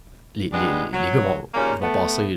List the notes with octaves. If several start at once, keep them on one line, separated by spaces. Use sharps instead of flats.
C#3 G3 G#3 B3 D4
F#3
D#2 A#2 C#3 G3 A#3 C#4
A3 B3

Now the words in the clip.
les, les- les gars vont, vont passer